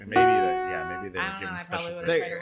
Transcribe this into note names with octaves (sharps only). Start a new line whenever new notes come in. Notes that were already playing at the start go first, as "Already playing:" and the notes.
F#4